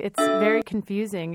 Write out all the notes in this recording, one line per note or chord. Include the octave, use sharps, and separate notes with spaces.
D4 F#4 A4 E5 E6